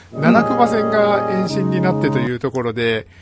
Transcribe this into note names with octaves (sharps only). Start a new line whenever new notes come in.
A#2 G3 C#4 G#4 D#5
C#3 G#3 D#4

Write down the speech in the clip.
七熊線が延伸になってというところで、